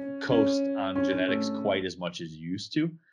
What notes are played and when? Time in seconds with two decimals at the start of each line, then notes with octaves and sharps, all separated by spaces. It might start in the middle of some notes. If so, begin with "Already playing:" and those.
Already playing: C#4
0.30 C#4
0.95 C#4
1.12 C#4
1.28 A3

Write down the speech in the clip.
coast on genetics quite as much as you used to.